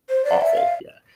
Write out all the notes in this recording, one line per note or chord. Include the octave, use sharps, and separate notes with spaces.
C5
D5
E5
F5